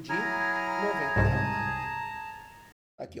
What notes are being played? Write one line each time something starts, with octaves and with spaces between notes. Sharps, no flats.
F#3 E4 G#4 G#5 A#5 F6
C2 G#2 C3 A5